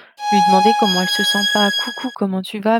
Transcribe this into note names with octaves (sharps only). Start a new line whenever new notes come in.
G#5
G#6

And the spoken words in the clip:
Lui demander comment elle se sent pas. Coucou, comment tu vas?